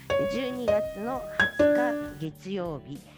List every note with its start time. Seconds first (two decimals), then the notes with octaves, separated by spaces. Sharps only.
0.10 C#5
0.68 D#5
1.40 G#6
1.59 D4